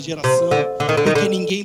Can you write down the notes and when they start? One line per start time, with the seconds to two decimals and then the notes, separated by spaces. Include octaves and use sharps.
0.24 C3
0.51 D3
0.80 D3
0.89 D#3
0.97 D3
1.06 D#3
1.15 D3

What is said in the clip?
geração, porque ninguém